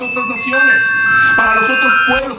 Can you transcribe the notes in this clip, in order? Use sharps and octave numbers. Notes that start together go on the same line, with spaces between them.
E7
C#6
C7
G6
A6
A6
E6
D#7
F7
F6